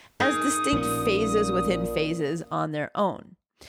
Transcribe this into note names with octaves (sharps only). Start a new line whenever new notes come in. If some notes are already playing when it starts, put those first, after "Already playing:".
D#4 G#4 A#4 D#6
A#1 A#2 C#4